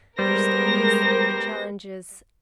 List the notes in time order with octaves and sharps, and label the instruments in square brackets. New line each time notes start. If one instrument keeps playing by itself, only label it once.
[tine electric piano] G3 [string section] G#3 A#4 [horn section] B3 G4 C5 [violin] A#6